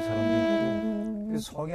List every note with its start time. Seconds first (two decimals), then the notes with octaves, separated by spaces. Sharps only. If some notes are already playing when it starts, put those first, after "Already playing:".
Already playing: E4
0.14 A#3
0.47 G#3
0.59 A3
0.70 G#3
0.81 A3
0.92 G#3
1.04 A3
1.14 G#3
1.26 A3